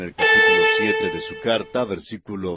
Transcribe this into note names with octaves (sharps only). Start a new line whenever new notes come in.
A4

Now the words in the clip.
el capítulo siete de su carta, versículo